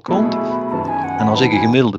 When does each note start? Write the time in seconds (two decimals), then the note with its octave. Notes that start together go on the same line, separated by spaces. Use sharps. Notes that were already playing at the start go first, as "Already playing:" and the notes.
0.08 B2 F#3 A3 E4 G#4 B5
0.67 B5
0.72 F#2 D#3 F#3 B3 F#4 A5
0.83 A5
0.88 G#5
1.04 F#5
1.19 B5
1.35 D#3 F#3 B3 D#4 A5
1.52 G#5